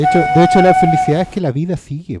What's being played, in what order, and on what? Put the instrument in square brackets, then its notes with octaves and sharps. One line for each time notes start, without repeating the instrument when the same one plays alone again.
[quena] F#5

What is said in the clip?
hecho, de hecho, la felicidad es que la vida sigue.